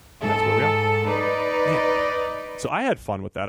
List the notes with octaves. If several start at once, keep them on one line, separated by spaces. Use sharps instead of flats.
G#2 A4
D#4 B4 D5